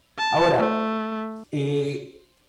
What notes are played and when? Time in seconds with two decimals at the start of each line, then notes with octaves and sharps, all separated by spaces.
0.18 A5
0.58 A3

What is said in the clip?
Ahora, eh,